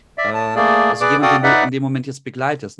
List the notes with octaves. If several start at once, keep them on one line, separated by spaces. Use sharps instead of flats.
D5 E5
A5
A3 A#3 G#4 D5
G#4 B4 D5 D6
F#4 A4 D5 F5 G5 D#6
D#4 B4 D5 E5 F#5